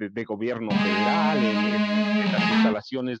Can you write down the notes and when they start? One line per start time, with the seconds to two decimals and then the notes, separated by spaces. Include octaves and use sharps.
0.71 G3
0.76 G#3
2.26 F#3
2.38 G#3
2.51 A3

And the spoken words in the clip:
Gobierno Federal, en, las instalaciones